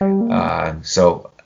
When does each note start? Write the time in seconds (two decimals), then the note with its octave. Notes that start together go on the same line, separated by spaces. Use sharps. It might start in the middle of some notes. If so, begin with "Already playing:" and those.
0.01 G3
0.21 A#3